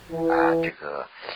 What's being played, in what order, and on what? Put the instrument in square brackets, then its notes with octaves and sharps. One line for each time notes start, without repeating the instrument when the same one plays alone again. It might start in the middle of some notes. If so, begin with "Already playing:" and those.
[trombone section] E3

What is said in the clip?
啊，这个